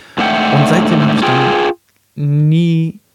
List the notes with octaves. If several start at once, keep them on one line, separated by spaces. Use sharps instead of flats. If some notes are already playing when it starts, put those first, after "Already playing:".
G#2 D3 A3 E5 F#5 G5
F4 G#4 G5